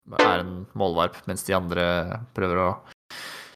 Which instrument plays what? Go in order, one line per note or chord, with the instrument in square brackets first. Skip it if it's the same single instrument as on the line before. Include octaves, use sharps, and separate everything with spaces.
[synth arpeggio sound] B3 D4 F4 A4 B4 C5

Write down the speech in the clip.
er en målvarp, mens de andre prøver å